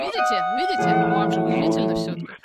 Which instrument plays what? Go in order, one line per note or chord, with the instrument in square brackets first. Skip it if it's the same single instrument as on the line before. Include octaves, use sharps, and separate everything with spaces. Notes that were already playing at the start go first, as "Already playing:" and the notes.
[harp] D#5 G5 [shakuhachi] F#5
[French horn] A2 [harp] E3 F3 G#4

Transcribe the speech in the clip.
а... видите, видите, вам же удивительно ну, все-таки.